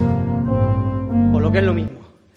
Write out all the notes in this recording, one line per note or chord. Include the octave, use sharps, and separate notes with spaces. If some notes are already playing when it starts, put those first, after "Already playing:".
Already playing: G1 F2 C3 A#3
A1 G2 C4
G1 G2 A#3
A3